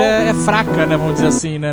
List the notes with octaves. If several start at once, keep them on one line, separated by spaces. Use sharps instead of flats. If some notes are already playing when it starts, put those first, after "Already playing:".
Already playing: G#4
E3 B3 E4
D#3 F#3 C#4 B4
A4
C#3 F#3 B3 E4 B4